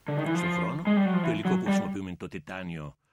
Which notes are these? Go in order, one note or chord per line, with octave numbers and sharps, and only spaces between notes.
D3
D#3
E3
F3
G#3
G3
F#3
F3
E3
F#3
G3